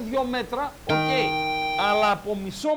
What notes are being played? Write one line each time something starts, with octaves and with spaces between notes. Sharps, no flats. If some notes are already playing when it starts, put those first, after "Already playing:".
D#3 G5